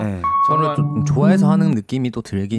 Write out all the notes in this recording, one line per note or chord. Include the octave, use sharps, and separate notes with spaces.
C#6
D3
G3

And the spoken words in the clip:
네. 저는 정말 좀 좋아해서 하는 느낌이 또 들긴.